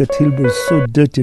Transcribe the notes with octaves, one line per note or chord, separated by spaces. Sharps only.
C#5
B4
C#5